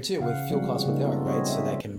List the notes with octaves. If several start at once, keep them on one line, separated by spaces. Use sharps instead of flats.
C#3 F5 F#5
F3 G3 G#3 C4 F#4
C#3 A#3 D#4
B3 F4 A4
G3 C4 C#5 D#5
A4 E5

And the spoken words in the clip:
too, with fuel costs what they are, right? So that can